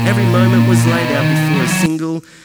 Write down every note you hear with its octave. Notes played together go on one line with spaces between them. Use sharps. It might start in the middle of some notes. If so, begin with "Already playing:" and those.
Already playing: A#2
B2
D#3
F#3
E3
F#3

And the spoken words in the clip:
Every moment was laid out before a single